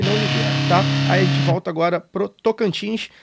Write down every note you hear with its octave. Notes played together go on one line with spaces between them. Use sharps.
C#3 D#4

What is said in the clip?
não lideram, tá? Aí a gente volta agora pro Tocantins.